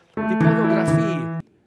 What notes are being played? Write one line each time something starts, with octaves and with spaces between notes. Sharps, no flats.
A3
E3
E4
E3